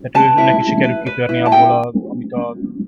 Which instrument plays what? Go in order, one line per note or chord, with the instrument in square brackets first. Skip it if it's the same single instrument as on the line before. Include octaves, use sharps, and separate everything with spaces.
[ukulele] B4 A5
E4
E4
B4
B4
E4
A5
A4 G5